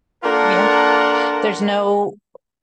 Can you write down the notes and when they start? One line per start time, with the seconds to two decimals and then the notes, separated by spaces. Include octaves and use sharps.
0.23 A#3 D4 F4 A4 A#4 F#5